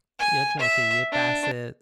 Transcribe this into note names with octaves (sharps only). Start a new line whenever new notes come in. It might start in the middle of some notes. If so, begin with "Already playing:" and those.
G#5
E5
D4